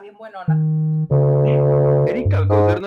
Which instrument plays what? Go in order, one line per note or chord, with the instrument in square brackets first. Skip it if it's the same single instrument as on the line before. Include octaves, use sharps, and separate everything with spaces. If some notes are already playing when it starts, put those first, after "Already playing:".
[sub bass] D#3
[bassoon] D2 [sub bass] C#3
[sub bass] G2
[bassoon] G#2